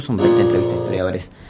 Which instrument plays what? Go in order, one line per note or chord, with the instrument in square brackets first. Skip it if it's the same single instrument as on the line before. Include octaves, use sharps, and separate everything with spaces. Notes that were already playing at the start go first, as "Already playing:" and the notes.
[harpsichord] A#1 F2 A#2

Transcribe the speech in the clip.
son 20 entrevistas a historiadores